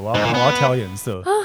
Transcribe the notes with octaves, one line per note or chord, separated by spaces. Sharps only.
G#2
A#2
B3